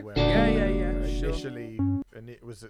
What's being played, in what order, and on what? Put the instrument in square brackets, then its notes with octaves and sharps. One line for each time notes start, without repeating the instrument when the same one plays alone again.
[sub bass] F1 [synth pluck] A#2 D3 [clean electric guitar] D4 F#4 D5
[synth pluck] D3 G#3 A#3
[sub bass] G2 [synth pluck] C#4